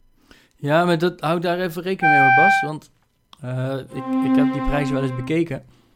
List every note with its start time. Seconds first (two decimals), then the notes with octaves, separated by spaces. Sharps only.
2.03 G5
3.92 C4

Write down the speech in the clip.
Ja, maar dat, hou daar even rekening mee hoor, Bas. Want uh, ik, ik heb die prijzen wel eens bekeken.